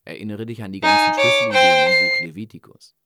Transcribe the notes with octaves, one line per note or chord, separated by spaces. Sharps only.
D#4 G#5
C#5 D6
C5 G5
C7